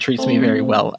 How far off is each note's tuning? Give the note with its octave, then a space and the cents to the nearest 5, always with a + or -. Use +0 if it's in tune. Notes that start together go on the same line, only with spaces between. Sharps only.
A3 +25 C4 +0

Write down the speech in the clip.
treats me very well.